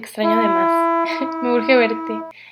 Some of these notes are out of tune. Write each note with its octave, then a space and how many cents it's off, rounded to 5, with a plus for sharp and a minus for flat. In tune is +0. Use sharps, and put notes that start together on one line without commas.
E4 +25
E4 -25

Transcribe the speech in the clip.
extraño de más. me urge verte